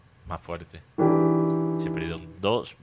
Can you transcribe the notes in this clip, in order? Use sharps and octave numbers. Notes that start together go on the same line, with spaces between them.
D#3 E3 D4 G4 G#4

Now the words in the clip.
más fuerte, se perdieron 2